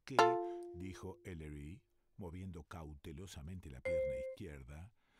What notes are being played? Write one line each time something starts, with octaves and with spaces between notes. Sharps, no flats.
F4 A4
C5